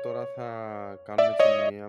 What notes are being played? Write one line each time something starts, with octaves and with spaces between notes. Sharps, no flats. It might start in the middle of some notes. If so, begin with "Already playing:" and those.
Already playing: C#5
D5 E5
C#5 D#5